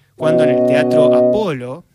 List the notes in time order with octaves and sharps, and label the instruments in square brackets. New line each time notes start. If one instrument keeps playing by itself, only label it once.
[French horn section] B2 B3 C#4 F#4 D#5